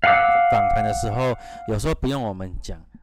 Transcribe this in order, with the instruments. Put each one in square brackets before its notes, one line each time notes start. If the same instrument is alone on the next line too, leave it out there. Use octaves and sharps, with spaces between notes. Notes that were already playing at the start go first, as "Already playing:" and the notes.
[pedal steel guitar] F5 F#5 G#5 D6 E6